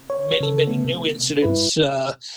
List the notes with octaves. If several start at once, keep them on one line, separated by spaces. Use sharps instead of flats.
C#5
C#3 A4
C#3 A3 B3
C3
G2 E4 B4